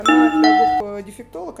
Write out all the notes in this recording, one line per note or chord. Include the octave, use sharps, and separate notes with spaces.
D#4 E6
F#5